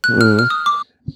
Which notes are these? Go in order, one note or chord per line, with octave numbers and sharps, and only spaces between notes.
F#6
F6
F6
D#6
D6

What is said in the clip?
Mhm